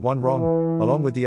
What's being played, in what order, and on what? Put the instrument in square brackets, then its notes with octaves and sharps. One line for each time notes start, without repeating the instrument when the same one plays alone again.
[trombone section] E3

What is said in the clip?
one wrong, along with the